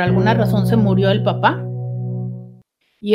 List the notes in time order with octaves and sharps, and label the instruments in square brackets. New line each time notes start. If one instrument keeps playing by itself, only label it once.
[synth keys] B2 F#3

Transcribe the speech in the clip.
alguna razón se murió el papá y